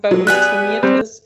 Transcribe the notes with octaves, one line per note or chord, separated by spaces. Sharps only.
F#3
G3 B3 G#4 F#6
G3 C4